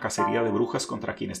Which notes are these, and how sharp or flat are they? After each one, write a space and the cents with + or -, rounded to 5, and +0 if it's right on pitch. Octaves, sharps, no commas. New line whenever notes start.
D4 +0 F4 -10 A4 +0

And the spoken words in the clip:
cacería de brujas contra quienes